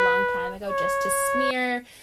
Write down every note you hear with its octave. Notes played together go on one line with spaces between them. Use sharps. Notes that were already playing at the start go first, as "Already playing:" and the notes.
Already playing: B4
C#5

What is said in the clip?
long time ago, just to smear